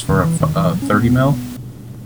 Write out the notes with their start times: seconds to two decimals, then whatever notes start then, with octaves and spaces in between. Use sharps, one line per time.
0.08 E2 B2 D#3
0.24 E3
0.40 E2 B2 D#3
0.56 E3
0.72 G#2 F#3
0.82 C#4
0.92 B3
1.03 E2 B2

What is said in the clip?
for a f- uh, thirty mil.